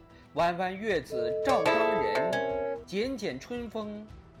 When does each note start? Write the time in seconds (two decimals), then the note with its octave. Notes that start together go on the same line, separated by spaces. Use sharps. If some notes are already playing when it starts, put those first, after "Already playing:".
1.10 A4 D#5
1.49 C#5 D5
1.66 F3 E4 G#4 A4 D#6
2.15 C3 D5
2.33 C#4 A#4